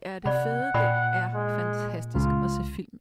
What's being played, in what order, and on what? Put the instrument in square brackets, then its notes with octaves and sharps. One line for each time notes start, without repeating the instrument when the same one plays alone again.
[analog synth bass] C3 [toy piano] D5 B5 [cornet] F#5
[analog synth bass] A#2 [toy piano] D5 G5 B5
[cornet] G#3
[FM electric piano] C#2 [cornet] F4